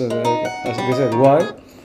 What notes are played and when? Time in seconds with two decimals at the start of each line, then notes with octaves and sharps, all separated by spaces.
0.10 G#3
0.25 D#4
0.45 F#5
0.66 F#4
0.78 G3
0.92 D#5
1.12 D#3
1.24 C#3
1.40 G#4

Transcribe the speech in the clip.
Uh, they said, why?